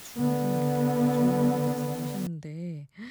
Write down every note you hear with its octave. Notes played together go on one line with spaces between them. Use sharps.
D3 B3